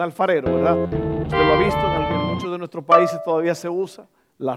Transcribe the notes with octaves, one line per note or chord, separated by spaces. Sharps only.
F2 E4 G#4 C5
F1 D2 D#3 E4 A4
G4 A#4 F5 B5 C6
A4 D5
F#2 B2 F3 C6
D5 E5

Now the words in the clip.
alfarero, ¿verdad? Usted lo ha visto, en, muchos de nuestros países todavía se usa la